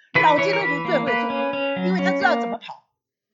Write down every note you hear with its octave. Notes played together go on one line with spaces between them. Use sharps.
E3 B4
E3 C#5
A#4
E3 B4
A#3
A#3 B4
C#4
C#4
F#3
C#4
A#3